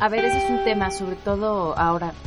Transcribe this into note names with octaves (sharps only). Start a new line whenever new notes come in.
G4